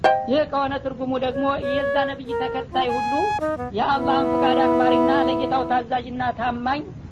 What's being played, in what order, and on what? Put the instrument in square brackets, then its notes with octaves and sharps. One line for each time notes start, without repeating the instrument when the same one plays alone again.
[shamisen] C5 D#5 G5
[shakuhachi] C#5
C#5
A#4
F4
G#5
D#4
B3
[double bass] B3 E4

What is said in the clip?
ይህ ከሆነ ትርጉሙ ደግሞ የዛ ነቢይ ተከታይ ሁሉ የአላህን ፍቃድ አክባሪና ለጌታው ታዛዥና ታማኝ